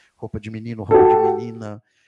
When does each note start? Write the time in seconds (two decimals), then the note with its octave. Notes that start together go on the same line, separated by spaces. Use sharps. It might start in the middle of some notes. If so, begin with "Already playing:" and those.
0.91 A4
0.94 G4
0.98 F#4